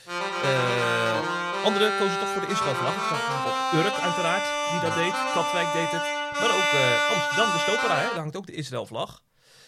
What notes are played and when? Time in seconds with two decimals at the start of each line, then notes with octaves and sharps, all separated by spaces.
0.08 F3
0.20 G3
0.31 F3
0.43 G3
0.54 F3
0.65 G3
0.77 F3
1.05 F3
1.13 D#3
1.22 F3
1.53 G3
2.48 A3
2.61 G3
2.73 F3
2.85 G3
2.97 A3
3.13 A#3
3.29 C4
3.46 C4
3.93 D4
4.85 C4
4.90 D4
5.02 D4
5.13 C4
5.26 D4
6.34 D4
7.30 D4
7.78 C4
7.94 A#3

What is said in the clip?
Eh Anderen kozen toch voor de Israëlvlag. Ik zag bijvoorbeeld Urk uiteraard, die dat Ja. deed. Katwijk deed het. Maar ook Amsterdam, de Stopera, hè, daar hangt ook de Israëlvlag.